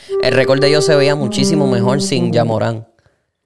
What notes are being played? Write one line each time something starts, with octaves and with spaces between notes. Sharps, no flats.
G4
G4
G4
G#3
G3
F3
D#3